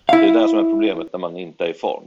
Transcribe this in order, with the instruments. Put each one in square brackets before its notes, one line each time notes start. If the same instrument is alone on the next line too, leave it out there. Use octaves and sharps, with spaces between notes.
[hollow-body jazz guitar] E4 F5